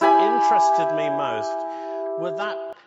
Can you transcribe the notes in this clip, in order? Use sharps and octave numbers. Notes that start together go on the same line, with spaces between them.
E4 G4 G#5 B5